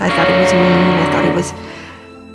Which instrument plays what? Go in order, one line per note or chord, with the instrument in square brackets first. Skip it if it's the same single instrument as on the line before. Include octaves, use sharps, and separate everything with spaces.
[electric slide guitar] D3 F#3 C#5 F5